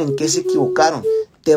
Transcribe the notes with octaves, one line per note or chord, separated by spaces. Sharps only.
G#4
E4
F#4
F#4
A4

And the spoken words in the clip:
en qué se equivocaron, te